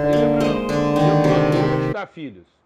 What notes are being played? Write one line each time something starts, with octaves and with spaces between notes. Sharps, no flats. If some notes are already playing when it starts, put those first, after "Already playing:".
Already playing: D3 D#4
A#3
G#3 C5 D#5
D3
D#3
C3
C3